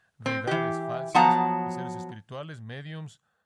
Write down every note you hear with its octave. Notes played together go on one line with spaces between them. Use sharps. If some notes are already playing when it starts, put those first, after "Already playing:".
C4
E3 G4
F3 F#3 B3 F#5 A5 A#5